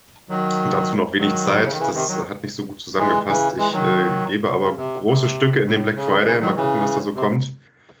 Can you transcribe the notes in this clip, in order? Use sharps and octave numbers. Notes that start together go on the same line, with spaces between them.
D#3 F#3
D#3 F#3
A2
C3
C#3
D#3
C#3 E3
C3 D#3
D#3 F#3
E3 G#3
C#3 E3
E3 G#3
D#3 F#3
C#3
C3
C3
A2
C#3
C#3 E3
D#3 F#3
C#3 E3
C3